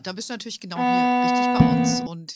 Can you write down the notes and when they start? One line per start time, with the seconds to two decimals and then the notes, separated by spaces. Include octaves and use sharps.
0.78 B3
1.60 E3 A#3 C4